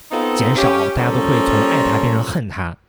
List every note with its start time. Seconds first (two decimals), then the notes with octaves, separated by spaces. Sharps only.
0.12 B3 C4 D#4 F4 A4
0.57 C#4 G4
0.97 F3 G3 A#3 C#4 A4